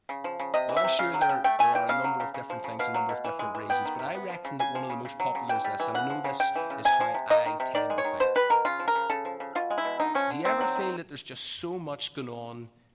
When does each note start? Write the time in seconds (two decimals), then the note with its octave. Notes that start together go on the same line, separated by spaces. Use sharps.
0.09 C#3
0.24 F3
0.40 C#3
0.54 C3 D#5
0.69 E3
0.77 E5
0.84 C3
0.99 C#3 F5
1.14 F#3
1.21 G5
1.29 C#3
1.44 A3 G5
1.59 A3 G#5
1.75 E3 G5
1.89 C#3 F5
2.04 F#3
2.20 C#3
2.34 C#3
2.50 F3
2.64 C#3
2.79 B2 F5
2.94 F#3
3.09 B2
3.24 E3
3.39 G#3
3.55 E3
3.70 B3 G5
3.85 D#3
3.99 C3
4.15 B3
4.30 F3
4.45 C#3
4.59 C#3 G#5
4.75 F3
4.90 C#3
5.05 C#3
5.20 F#3
5.35 C#3
5.49 E3 G5
5.64 G3
5.80 E3
5.94 C#3 F#5
6.10 F3
6.24 C#3
6.40 C#3 G5
6.55 E3
6.70 C#3
6.85 C3 G#5
7.00 F3
7.14 C3
7.30 A#3 D#5
7.46 D#3
7.60 C3
7.75 D#3 D5
7.90 G#3
7.98 C#5
8.04 D#3
8.20 B2 C5
8.35 G3 B4
8.50 B2 A#4
8.65 C#3 F4
8.80 F3
8.88 A#4
8.95 C#3
9.10 C#3 A4
9.25 F3
9.40 C#3
9.55 B2 F4
9.70 G#3
9.78 E4
9.85 B2
10.00 D3 D#4
10.15 F3 C#4
10.30 D3
10.45 D#3 C4
10.61 F#3
10.75 D#3